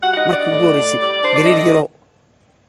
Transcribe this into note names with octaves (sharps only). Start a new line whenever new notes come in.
G3 F#5
F#5
D#5
D4
D5
A2
A2
G3
D4 C5
D5
A2 D#5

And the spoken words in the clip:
markii ugu horreysay gariir yaroo